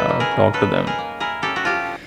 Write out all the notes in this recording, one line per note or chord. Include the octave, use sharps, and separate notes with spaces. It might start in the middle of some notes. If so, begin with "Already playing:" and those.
Already playing: C4 D#4 A4 B4
A#3
G#4 A#4
C#3
F#3 A4 B4
D#4
G#4 A#4
A#3
E4 G#4 A#4
C#4 G4 A4
F#4
F3 F4 G4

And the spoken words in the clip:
talk to them